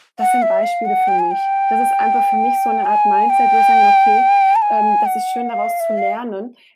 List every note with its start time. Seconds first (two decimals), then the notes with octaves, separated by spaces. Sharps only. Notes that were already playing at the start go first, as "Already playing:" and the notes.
0.19 F#5
0.42 E5
0.64 F5
0.85 F#5
1.08 G5
1.19 G#5
1.31 G5
2.85 G#5
3.30 G5
4.56 A5
4.62 G#5
5.06 F#5
5.50 F5
5.80 E5
5.98 F5